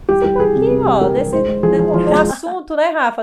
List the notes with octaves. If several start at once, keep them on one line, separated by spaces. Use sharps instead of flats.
G3 G4
G3 G4
G3 G#4
C3
C3
G3
G3 A#4
G3
G#3 C5
G#3
F3 G#4
F3
F3 F4
G#3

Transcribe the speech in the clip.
você tá aqui, ó, nesse, né, no assunto, né, Rafa?